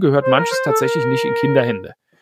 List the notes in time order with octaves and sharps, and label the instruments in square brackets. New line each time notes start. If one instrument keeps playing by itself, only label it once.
[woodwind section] C5
A#4
C5
A4
A#4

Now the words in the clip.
gehört manches tatsächlich nicht in Kinderhände.